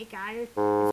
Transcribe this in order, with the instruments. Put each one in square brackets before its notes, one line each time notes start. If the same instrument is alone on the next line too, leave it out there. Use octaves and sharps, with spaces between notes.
[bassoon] G#2